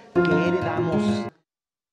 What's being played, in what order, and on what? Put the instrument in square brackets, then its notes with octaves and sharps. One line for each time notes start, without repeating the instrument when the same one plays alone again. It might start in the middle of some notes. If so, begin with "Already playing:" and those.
[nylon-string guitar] F3 [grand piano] F4
[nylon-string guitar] D#4
D#4
A#2
[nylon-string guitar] A#2 [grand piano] F4
[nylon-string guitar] G#3
A#2